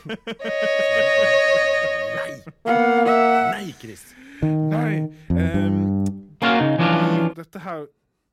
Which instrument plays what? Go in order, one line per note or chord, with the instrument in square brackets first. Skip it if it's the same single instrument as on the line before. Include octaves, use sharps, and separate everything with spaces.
[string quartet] C#5 D#5
[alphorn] A#3 [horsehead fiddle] B3 F#5 [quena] F5
[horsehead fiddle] E5 [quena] F#5
[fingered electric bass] D#3
F2
G2
[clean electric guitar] A#3 C#4 F4 F#4 A#4 F5
C#3 D#4
E3 F3 C#4 D4 F4